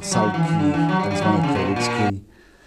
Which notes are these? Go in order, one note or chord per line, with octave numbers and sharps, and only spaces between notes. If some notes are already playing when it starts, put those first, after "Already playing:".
G3
F#3
F#3
E3
E3
D3
E3
F#3
G3
G3
F#3
E3
C#3
B2
A#2
A#2